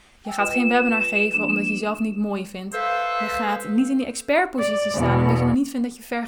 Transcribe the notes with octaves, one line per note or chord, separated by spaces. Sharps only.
G5 G#5 E6
F4 B4 D#5 E7
F3 A#3 D4
A4 B4 C5 E5 F5
D5
E2 B2